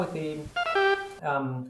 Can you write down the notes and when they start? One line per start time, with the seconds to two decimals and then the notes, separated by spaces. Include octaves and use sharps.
0.56 F5
0.66 E5
0.75 G4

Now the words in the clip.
with the um,